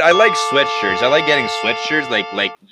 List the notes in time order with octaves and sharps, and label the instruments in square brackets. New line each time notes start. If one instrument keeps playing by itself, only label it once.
[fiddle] A4 F5 [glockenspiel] D6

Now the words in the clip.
I like sweatshirts. I like getting sweatshirts, like like